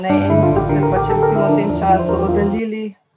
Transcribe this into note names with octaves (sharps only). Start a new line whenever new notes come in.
G2 D4
D3 E4
F4
A1
G4
D3 A#4
A#4
A1
G4
D3 A4
A#4
D3
E4
F3 D4
E2 D4
F3 E4
C5
E2 A#4
G4
E2 F4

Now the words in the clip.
Ne? Eni so se pač recimo v tem času oddaljili